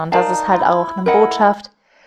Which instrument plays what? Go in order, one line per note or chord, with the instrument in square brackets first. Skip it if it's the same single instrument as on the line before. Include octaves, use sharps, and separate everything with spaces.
[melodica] D#4 [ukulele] A#4 D5 F5 A5
[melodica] F4
E4
[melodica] E4 [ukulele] A#4 D#5 F#5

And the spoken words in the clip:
Und das ist halt auch eine Botschaft,